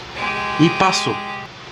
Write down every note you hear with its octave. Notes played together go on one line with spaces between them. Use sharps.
G#3 G4